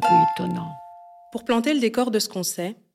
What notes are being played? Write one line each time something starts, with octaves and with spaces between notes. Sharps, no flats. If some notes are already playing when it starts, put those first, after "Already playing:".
F5 A5